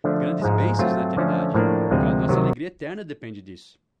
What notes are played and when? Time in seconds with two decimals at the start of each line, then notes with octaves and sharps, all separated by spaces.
0.04 D3 F3 A3 D4
0.42 G#2 F3 G#3
0.79 F#3 A3 C4 F4
1.17 D3 F3 A3 C#4
1.54 A2 F3 A#3 D4
1.91 D2 C3 F3 G#3 C4
2.29 C3 D#3 F#3